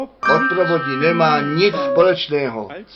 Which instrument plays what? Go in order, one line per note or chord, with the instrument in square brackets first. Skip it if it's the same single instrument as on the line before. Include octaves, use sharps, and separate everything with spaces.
[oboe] C4 [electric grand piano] D6 G6
[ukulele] C#5